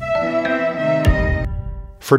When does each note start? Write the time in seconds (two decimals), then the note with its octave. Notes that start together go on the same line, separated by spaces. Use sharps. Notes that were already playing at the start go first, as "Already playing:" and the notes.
Already playing: E5
0.18 E3 B3 E4
0.48 E5
0.77 C3 D#3 A3 C4 D#4 E5
1.08 D#5